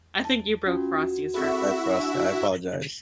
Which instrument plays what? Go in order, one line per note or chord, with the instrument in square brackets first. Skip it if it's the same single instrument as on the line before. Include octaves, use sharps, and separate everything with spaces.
[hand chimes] A5
C#4 F4 F#4
F#4
[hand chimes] C4 G#4 A4 [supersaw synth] E4 F#4 E5
[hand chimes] D4